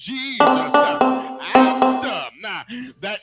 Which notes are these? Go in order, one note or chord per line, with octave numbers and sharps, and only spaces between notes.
D4
C4
D4
C4
C4
C4